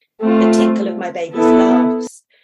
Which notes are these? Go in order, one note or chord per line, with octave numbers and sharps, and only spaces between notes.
A3 C4 F4
B3 E4 A4